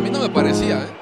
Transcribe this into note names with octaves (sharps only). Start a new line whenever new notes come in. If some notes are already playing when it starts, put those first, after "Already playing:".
Already playing: A#2 G3
G#2 F3 G#3 D#4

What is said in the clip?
mí no me parecía, ¿eh?